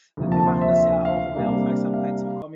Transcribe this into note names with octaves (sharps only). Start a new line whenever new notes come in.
D2 C3 F3 A#3
A5
C5
E5
E5
F5
C3 G3 A#3 D4
F5